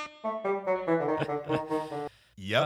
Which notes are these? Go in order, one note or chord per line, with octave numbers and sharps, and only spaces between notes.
A3
G3
F#3
E3
D3
D#3
D3
D#3
D#3
D3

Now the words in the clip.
Yep.